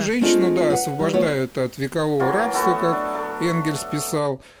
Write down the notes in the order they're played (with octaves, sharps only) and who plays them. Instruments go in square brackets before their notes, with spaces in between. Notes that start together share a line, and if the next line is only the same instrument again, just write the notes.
[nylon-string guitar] G#3 A3 C4 D4 F4
B4 F#5
G3
A3 B3 F#4 C#5
[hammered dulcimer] E3 F#3 A#3 F4
A3 B3 F#4 A4
D4
A3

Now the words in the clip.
женщину, да, освобождают от векового рабства, как Энгельс писал,